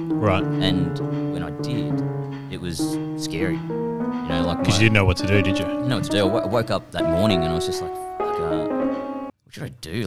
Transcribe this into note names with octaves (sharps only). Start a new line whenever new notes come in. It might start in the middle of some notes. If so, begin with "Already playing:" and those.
Already playing: E3
D#3
D3
C#3
D3
D3
C#3
D#3
E3
A#3
B3
C4
C4
C#4
D4
C#4
D4
D#4
E4
E4
F#4
G#4
D#4
C4
C#4